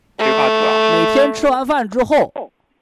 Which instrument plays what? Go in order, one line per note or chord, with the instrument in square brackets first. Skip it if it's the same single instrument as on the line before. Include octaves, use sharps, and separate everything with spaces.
[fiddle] A3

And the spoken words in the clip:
葵花籽啊。每天吃完饭之后，